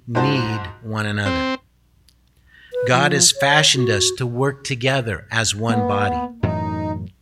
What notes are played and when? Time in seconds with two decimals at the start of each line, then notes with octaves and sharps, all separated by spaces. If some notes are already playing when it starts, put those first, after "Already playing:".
0.15 G#2 F4 F#4 C5 A5
1.26 C4
2.73 B4
2.92 F3
3.36 C#5
3.75 F#4
5.69 A#3 B3
6.43 F#2 A2 E3 D#4